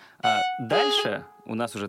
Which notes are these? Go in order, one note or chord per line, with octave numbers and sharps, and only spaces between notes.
F#5
G#4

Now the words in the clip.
А дальше у нас уже